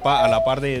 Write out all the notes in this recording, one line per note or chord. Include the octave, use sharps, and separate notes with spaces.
F#5
G#5
E5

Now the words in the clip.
pa- a la par de,